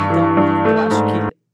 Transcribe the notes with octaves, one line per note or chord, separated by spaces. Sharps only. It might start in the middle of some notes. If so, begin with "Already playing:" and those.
Already playing: G2 C#6
E3
G2
A3
G#2